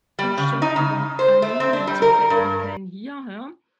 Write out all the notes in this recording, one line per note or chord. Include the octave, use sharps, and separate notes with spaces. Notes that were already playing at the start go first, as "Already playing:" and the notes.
G3
C#3
D#4
C#3
C5
A3
C4
D4
G3
A#4
G2